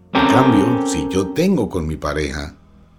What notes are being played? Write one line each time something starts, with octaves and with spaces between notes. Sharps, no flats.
C4 C#4 G4 A4 A#4